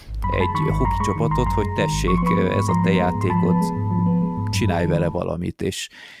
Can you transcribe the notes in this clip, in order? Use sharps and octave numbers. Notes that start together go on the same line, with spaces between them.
G#1
F#2 B5
C6
G#3 A5 B5
D#3 B5 C#6
G#1
F#2 A#5 C6
G#3 B5 C#6
D#3
G#1 A#5 C6
F#2 A#5 C6
G#3
D#3
G#1
F3 C#6
C6
B3 B5 C#6
G#3
G#2
F3 A#5 C6
B3
G#3
G#2
C6
F3 A5 B5
B3
G#3
G#2
F3
B3
G#3
G#2
F#2
G#3
D#3